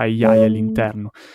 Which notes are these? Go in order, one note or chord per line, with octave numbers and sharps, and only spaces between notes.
A3 C#5